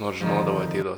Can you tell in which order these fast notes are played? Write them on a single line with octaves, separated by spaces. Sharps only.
F3 F2 D#3 D3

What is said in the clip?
nors žinodavo, ateidavo,